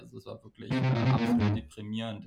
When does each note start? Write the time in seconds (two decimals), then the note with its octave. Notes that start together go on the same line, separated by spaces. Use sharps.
0.72 C3
0.82 C3
0.95 A#2
1.05 C3
1.17 A#2
1.40 G#2